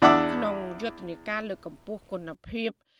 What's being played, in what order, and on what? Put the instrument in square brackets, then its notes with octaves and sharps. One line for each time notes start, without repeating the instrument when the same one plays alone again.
[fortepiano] E2 D4 E5 F#5 D6 E6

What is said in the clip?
ក្នុងយុទ្ធនាការលើកកម្ពស់គុណភាព